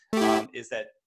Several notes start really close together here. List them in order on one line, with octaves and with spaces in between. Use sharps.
A3 G4 E4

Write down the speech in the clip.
um, is that